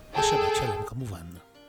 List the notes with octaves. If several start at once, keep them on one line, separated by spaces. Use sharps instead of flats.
G#4 A4 G5 A5